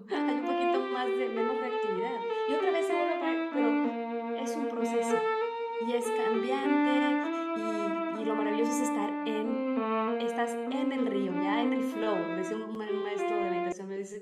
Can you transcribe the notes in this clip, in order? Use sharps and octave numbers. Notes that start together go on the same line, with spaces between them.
D4
F4
G4
G4
A4
A4
A#4
A4
G4
F4
E4
D4
A#3
A#3
A4
A#4
A4
G4
D4
E4
D4
C4
A3
A#3
C4
D4
C4
E4
G4
F4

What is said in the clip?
hay un poquito más de menos reactividad. Y otra vez se vuelve a poner, pero es un proceso y es cambiante y, lo maravilloso es estar en, estás en el río, ya en el flow, decía un, maestro de meditación, me dice,